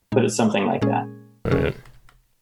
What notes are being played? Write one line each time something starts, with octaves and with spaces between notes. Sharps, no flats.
A#2 G#3 D#4
A#2 G#3 C#4 G#4
C#3 G3 C#4 G#4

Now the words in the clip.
Put it something like that. All right.